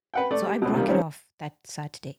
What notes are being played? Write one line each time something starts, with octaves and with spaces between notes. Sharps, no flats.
B4 F#5 G5
A3 D5
G4
C#2 B2
C3 D#3 G3 A#3
D#3 F3 G3 C4 C#4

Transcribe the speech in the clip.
So I broke it off that Saturday.